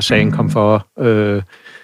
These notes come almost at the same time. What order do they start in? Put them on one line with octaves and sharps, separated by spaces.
B3 G3 D#3 G#3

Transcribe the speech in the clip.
sagen kom for, øh,